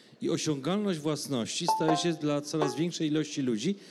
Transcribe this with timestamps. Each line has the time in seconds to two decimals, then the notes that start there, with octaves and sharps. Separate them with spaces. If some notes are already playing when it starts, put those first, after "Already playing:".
1.68 A5
1.88 C4 F5
2.62 F#4 G#4